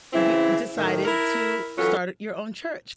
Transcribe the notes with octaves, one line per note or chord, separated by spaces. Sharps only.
C#3 E3 C4 E4
A2 D#3
E4 A#4
E3 F#3 C#4 F4 A4